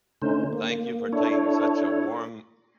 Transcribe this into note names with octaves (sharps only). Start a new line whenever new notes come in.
D3 A3 C#4 D#4 C5
A#3
D4 E4 A4 C#5